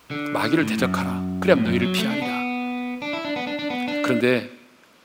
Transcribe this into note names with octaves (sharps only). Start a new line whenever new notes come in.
D3
A2
F#2
A2
F#2
F#3
A3
D4
B3
D4
E4
D4
B3
D4
D4
B3
D4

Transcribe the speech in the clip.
마귀를 대적하라. 그래야 너희를 피하리라. 그런데